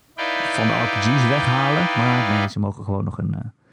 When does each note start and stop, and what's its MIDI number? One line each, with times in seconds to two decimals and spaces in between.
0.18 2.44 63
0.18 2.44 64
0.18 2.44 71
0.18 2.44 74
0.18 2.44 77
0.18 2.44 79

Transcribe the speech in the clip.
van de RPG's weghalen? Maar nee, ze mogen gewoon nog een, eh,